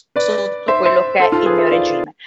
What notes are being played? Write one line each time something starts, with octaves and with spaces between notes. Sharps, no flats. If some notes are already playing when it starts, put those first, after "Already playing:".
B4 D5
C5 E5
C5 E5
A4 C5
F4 A4
G#4 B4
C5 E5
D5 F5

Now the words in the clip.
sotto quello che è il mio regime.